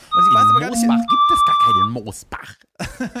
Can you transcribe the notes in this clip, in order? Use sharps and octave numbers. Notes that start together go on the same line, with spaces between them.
D#6
A#3
D6